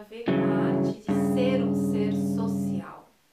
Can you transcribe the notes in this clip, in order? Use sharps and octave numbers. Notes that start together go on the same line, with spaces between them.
G2 C#3 E3 F#3
G2 C#3